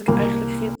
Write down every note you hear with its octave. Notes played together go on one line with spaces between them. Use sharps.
C2 A#3